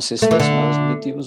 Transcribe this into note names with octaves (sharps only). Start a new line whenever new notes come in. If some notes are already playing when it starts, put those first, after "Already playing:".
A3
E3
D3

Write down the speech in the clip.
ser selecionadas negativas,